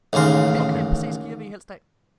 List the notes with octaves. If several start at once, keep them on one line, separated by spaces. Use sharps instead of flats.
A1 D#2 C#3 A#4 C6